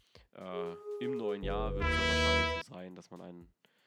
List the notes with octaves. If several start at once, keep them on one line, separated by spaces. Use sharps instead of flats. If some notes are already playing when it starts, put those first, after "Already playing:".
G#4
F#1 B4
D#2 E4 B4